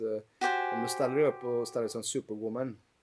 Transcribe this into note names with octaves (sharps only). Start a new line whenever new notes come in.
F#4 G4 C5 G#5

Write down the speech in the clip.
eh, om du ställer dig upp och ställer dig som superwoman